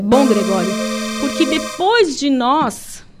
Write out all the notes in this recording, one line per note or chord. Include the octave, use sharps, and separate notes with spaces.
A3 C5 D#5 D6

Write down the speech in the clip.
bom, Gregório? Porque depois de nós,